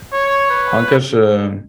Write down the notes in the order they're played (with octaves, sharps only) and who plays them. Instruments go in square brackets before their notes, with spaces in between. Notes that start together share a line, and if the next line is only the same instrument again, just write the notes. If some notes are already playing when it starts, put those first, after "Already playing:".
[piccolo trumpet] C#5
B4